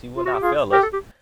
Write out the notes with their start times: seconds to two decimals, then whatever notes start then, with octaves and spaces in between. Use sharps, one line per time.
0.16 F4
0.25 F#4
0.34 G4
0.43 F4 G#4
0.72 G4 A#4
0.83 A4
0.93 G4